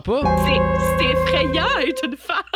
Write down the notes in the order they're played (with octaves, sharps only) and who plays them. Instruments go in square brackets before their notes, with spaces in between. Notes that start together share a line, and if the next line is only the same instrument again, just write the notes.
[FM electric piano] A1 G3 F#4 [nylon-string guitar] E2 G#5 [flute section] C5 [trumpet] C#5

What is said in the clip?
pas. C'est c'est effrayant être une femme.